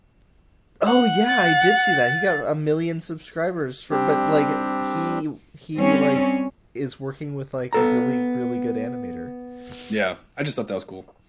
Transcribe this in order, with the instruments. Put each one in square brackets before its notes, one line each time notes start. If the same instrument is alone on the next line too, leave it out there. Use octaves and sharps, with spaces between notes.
[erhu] F#5
[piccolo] A6
[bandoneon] G3 C4 D4 G4
[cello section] G3 C4 C#4
[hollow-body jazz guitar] B3 A4 A#5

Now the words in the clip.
oh yeah i did see that he got a million subscribers for but like he he like is working with like a really really good animator Yeah, I just thought that was cool.